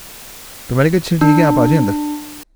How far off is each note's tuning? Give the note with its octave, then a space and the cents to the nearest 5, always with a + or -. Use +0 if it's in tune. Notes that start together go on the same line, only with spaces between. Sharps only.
D4 +20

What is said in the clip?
تو میں نے کہا چل ٹھیک ہے، آپ آ جائیں اندر۔